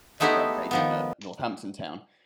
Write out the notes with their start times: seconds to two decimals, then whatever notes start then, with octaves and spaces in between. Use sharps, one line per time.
0.20 G#3 A3 B3 D#4 E4 G4
0.71 D#3 F3 B3